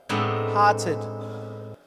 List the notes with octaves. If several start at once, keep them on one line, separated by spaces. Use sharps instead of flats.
A2 G#3 B3 C4 D4 D#4